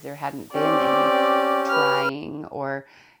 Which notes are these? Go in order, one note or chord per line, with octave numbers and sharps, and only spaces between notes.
C4 C#4 G4 D5
B4 F6